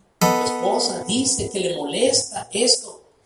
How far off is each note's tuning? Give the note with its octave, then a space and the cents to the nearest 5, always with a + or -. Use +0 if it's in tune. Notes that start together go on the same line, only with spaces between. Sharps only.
B3 +0 A4 +0 D#5 +0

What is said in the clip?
tu esposa, dice que le molesta esto,